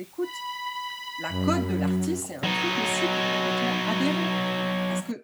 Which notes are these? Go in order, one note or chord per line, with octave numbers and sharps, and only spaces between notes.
B5
F#2
F#3 D#4